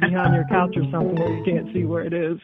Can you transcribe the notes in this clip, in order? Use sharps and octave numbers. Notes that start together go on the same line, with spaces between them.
G5
C#3 F#5
F#3 A3
C#3
F#3 A3
A5
A2 A#5
E3 A3
A2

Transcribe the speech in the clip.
behind your couch or something where you can't see where it is,